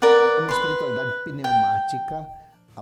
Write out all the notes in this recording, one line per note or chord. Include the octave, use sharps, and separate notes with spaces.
A#4 B4 D5 F#5
B4 C6
G5